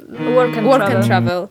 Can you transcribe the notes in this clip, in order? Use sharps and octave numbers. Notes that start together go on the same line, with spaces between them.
D#3
A#2